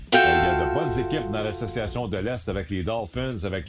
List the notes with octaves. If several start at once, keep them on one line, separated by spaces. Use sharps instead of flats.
F4 F#4 A4 E5 F5 G5